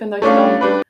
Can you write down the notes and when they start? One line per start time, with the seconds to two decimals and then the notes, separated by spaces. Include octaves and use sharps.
0.22 A3 C#4 D4 F4
0.61 G3 D4 B4